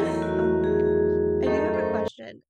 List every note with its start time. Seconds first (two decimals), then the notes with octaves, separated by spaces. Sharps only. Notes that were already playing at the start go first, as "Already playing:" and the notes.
Already playing: E2 D#3 F#3 A3 D#4 E4
0.22 F#4
0.64 G#4
1.46 F#2 D#3 A3 D#4 A4
1.74 C5